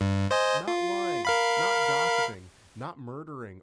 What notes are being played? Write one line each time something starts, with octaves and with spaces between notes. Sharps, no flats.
G2
C5 D#5 G#5
F4
A#4 F5 B5